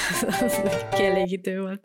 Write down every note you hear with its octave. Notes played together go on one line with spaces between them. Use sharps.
A2 F4
G4
G3
A4
A2
A#4
G3 G4